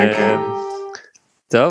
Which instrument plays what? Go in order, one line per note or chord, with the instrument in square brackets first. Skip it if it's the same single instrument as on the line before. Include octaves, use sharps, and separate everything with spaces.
[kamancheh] G4 [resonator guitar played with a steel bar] A4 D#5 A#5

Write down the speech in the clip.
כן. אה, טוב.